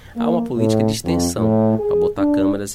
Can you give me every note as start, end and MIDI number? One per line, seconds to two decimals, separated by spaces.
0.16 0.45 58
0.57 0.89 45
1.04 1.26 41
1.37 1.75 45
1.78 2.06 68
2.19 2.53 62